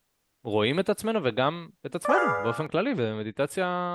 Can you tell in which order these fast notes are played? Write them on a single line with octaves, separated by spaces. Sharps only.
D5 G#4 B4 F5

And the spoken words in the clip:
רואים את עצמנו וגם את עצמנו באופן כללי, ומדיטציה